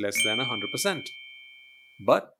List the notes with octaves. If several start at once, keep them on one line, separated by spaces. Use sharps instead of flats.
C#7 D7 G7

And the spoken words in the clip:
less than 100%. But